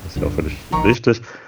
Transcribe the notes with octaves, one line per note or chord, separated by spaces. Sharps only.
C#2 G2 D3
A#1 D#3 F3 A#5 C#6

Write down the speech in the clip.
Das ist ja auch völlig richtig.